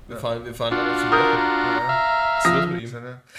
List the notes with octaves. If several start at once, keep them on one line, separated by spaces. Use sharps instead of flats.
D4 F4 F#4
A#4 D#6 F6 G6
A#5
E5 F5
F3 D#6 A#6